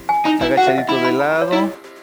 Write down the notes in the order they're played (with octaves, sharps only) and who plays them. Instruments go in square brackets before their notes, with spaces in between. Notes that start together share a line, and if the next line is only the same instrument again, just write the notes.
[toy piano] G#5
[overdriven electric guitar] D#4 [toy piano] A#5
[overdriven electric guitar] E4 [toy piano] A#5
[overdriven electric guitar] F#4 [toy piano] F#5
[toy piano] E5
D#5
[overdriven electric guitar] E4 [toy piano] B5
[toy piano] B5
A#5
A#5
C#5
[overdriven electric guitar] E4 [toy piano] D#5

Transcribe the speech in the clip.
Agachadito de lado.